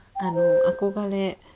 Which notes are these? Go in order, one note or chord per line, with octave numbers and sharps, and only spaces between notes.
G5
A#5
C5